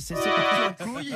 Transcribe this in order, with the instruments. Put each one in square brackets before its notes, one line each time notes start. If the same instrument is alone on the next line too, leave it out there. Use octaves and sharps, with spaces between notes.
[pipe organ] E4 F#4 D5 D#5